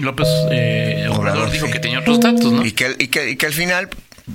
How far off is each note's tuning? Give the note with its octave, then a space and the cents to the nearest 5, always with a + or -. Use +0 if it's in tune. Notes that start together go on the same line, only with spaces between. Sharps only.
D#3 +0 B4 +40 D#5 +0
A#3 +0 B4 -20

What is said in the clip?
López eh, Obrador, Obrador, dijo sí. que tenía otros datos, ¿no? Y que, y que, y que al final